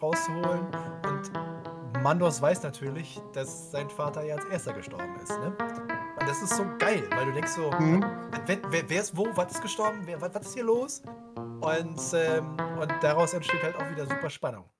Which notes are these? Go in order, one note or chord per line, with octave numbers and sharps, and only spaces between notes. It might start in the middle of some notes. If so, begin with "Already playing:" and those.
E4
E3
E3
G3
E3
E3
C#4
A#3
A#3
C3
G#3
E3
G#3
G#3
G4
C#4
F4
G#3
A#3
E4
E4
A#3
G#4
E4
E4
F3
A#3
A#3
G3
G3
E4
E4
A#4
G3
G3
C#4
A#3
A#2
F3
C3
C3
E3
E4
C5
C5
C#4
C#4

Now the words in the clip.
rauszuholen. Und Mandos weiß natürlich, dass sein Vater ja als erster gestorben ist, ne? Und das ist so geil, weil du denkst so, mhm. wer, wer, wer, ist wo, was ist gestorben, wer, was, was ist hier los? Und, ähm, und daraus entsteht halt auch wieder super Spannung.